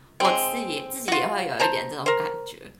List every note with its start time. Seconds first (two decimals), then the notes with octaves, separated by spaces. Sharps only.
0.20 G#3 C4
1.08 F4 F#4
1.59 C5 A5 A#5
2.06 A#4 C5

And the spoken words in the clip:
我自己自己也会有一点这种感觉，